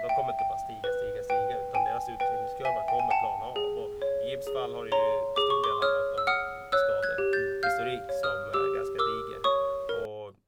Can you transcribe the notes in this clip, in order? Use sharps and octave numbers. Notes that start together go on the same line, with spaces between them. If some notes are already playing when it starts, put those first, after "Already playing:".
Already playing: E5
G5
G5
B4
B4 G5
G5 G#5
B4 G5
E5 G#5
G5
G#5
F#5 G5 A5
G#4
C#5
G#4
C#5 A#5 C6
G#4 D6
C#6
C6 D6
C#5 D#6 F6
E6
F#5 D#6 F6
C#5 E6 F#6
F#6 G#6
G4
G6 A6
F5 F6 G6
C#5
D#6 F6
G4 D6 E6
A#4 D6 E6
C#5 C#6 D#6
A#4